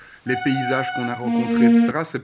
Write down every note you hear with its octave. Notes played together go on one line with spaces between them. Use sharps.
F#5
A#3